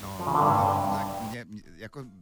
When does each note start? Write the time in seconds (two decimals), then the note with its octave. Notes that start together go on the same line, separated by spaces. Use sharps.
0.19 F3
0.27 C#3
0.35 D3
0.42 G2